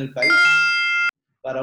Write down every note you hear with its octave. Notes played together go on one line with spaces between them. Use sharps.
C7
F6
C7
E7